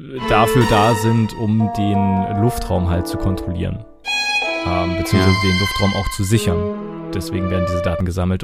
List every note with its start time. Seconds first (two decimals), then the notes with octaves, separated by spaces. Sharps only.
0.18 A3 A4 B5 E6
0.61 B3 A#5
1.43 C#6
1.60 A#3
1.74 C#6
1.94 A#3
2.17 F#5
2.35 A4
2.76 E3
2.93 D4
3.09 E3
4.06 G#5
4.45 E4
5.09 C6 G6
6.34 G#3
6.79 E3
7.39 D5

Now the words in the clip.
dafür da sind, um den Luftraum halt zu kontrollieren. Ähm, beziehungsweise ja. den Luftraum auch zu sichern. Deswegen werden diese Daten gesammelt.